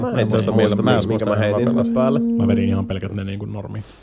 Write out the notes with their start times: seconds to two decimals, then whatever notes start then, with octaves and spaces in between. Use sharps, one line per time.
0.16 G3
1.61 A#3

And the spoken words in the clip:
Mä en itse asiassa muista, millä- minkä, minkä mä heitin sinne päälle. Mä vedin ihan pelkät ne niin kuin normi